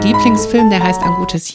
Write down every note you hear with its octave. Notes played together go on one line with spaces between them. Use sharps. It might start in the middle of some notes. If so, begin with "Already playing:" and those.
Already playing: G#2
B5
A3
A5
F#3 A#5
B5